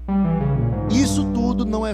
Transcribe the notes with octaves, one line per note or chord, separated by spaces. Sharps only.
G3
E3
C#3
A#2
G#2
G2
G2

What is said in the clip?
Isso tudo não é